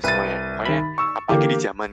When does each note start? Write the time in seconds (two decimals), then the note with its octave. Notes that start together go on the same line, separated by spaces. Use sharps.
0.04 C2 B4 A6 D#7
0.65 D#3 B5
0.98 C#6 E6
1.29 D3 E3 A#3 G4